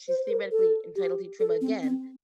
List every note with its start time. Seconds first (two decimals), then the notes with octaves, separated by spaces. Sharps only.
0.08 C5
0.26 C5
0.30 A#4
0.52 A4
0.96 G4
1.40 A4
1.61 C4
1.83 C4